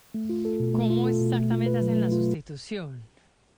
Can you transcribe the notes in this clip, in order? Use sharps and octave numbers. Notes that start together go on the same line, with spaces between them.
A3
F4
A4
B2
A3
F4
A4
B2
A3
F4
B4
F#3
A3
F4